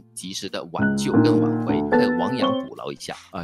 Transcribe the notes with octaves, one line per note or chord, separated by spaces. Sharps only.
C#2 F#6
A#2 D3 D#3 A#3
D2
B3 A4 A5 A6
C4 C#5 C#6 G7